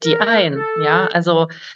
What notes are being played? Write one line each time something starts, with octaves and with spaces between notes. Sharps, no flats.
A#4
A4